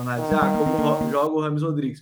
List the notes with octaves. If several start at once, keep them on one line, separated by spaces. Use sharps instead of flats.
D#3
G3
G3
A#3
C4
A#3
A#3